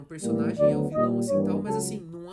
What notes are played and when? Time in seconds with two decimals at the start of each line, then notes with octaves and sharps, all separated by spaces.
0.21 A2 E3 G3 A#3
0.57 D2 D3 F#3 B3 D5
0.94 A#2 G3 A#3 D#5
1.29 G2 E3 G3 A#3 C#5
1.65 C#2 C#3 F#3 A4